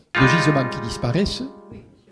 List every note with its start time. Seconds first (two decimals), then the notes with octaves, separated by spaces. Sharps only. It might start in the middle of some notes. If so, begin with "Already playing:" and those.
0.15 G3 G#3 D#4 F4